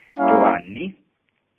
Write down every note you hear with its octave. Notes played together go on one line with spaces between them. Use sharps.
G3 A#3 C#4 E4 F5